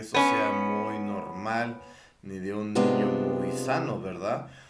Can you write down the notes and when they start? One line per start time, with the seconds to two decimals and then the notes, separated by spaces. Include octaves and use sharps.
0.14 B3 C#4
2.75 C3 G#3 B3 D4 F4 G4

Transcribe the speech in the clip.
eso sea muy normal ni de un niño muy sano, ¿verdad?